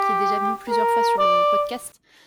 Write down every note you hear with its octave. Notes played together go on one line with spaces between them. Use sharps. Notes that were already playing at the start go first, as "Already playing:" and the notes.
Already playing: G4
A#4
D5